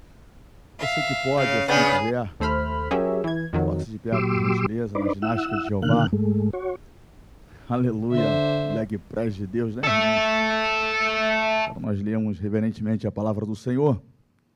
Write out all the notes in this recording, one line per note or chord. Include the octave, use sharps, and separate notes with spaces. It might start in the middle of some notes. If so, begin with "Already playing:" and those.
E5 F5
C#3 F5
C#3 B3 D4 G#4
D#2 A3 C5 B5 F6
F#3 C#4 G4 G#4 A#4 E5
E3 G#6
F2 D#3 F#3
A#2 F#3 G4 C6 D6 E6
D4 D#4 B4 C5 D5
E4 F#5 E6
B2 D3 D#3 A#3 F5 F#6
G#2 G#3 A3
F#4 C#5
D3 C5 E5
A4 E5